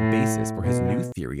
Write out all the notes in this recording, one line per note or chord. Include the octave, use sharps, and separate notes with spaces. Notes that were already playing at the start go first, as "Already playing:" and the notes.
Already playing: A2
B2